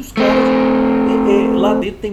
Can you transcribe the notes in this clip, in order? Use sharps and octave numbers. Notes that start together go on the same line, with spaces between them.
A3 C4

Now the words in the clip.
os caras. É, é, lá dentro tem